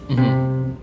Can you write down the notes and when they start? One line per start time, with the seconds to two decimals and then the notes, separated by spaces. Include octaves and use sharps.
0.18 C3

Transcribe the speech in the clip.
Ujú.